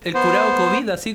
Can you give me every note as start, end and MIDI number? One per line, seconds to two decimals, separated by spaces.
0.14 0.78 59
0.14 0.78 72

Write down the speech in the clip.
el curado COVID, así